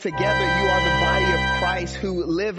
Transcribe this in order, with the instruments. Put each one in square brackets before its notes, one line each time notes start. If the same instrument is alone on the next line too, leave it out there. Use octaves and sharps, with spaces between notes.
[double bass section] C2 [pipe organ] G5 [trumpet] B5